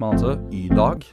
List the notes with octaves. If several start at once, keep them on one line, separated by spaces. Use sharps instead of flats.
G#1 G#2 F3 A3 C4
G#1 G#2 F3 A3 C4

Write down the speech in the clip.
man altså Y-dag